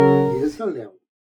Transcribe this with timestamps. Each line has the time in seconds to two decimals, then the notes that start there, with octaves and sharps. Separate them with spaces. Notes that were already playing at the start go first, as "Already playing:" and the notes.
Already playing: C#3 F#3 A#4